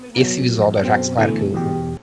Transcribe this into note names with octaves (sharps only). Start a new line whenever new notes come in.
B2 F#3
F2
F#2 B2 C4
D2 B2 E3 A3
E2 B2 G4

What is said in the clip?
esse visual do Ajax? Claro que o,